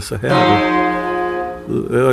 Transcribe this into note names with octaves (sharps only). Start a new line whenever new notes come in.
F3 G#3 D#4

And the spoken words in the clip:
så här då? Jag